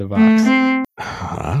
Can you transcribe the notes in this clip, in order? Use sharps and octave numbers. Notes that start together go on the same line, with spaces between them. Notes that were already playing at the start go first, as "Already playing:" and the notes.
A3
C4